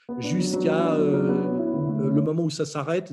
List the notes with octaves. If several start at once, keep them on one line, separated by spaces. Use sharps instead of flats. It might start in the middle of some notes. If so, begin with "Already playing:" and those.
B3
D4
F#3
F#3
B3
D4
F#3
F#3
B3
C#4
E4
D3
A3
C#4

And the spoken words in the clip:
jusqu'à euh, euh, le moment où ça s'arrête.